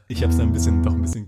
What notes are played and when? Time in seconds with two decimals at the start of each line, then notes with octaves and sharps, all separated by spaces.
0.15 E2
0.55 E2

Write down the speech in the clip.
Ich habe es dann ein bisschen doch ein bisschen